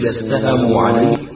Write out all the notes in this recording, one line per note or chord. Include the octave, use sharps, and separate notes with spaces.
A2
A#2